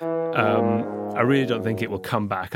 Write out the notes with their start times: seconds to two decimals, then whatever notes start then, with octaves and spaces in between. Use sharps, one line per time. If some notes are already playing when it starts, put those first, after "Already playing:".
Already playing: E3
0.36 A#2
0.79 G#2
1.21 F#2